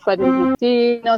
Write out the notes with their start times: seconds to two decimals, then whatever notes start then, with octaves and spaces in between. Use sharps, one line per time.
0.21 C4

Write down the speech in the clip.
fare il ruttino,